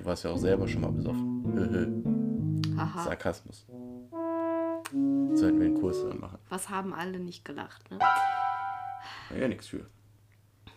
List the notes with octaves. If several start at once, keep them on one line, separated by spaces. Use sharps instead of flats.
G#1 D#2 A#2 C4
B2
A2 F3 A#3
D3 A3 B3
G#2 D#3
B2
E4
C#3 C#4
D#4
D3 F#4
F#5 G5 B5 E6 F6